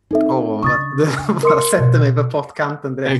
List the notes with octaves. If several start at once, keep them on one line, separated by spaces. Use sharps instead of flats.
C4 D#4 A4 E5
C#3 D4 C#6 D#6 A6
A#4 C6 C#7
B2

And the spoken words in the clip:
Åh, du bara sätter mig på pottkanten direkt.